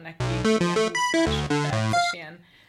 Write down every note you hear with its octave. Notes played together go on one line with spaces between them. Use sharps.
B1
A3
F3
A3
B5
E4
D2
D3
A2
F5